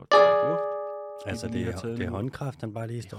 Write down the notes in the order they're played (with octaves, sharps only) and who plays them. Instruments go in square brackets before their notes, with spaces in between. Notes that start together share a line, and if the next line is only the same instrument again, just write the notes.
[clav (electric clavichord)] G#4 D5